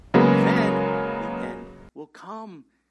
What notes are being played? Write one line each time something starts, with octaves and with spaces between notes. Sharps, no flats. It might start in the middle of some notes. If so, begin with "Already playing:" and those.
C#3 F#3 G#3 A#3 B3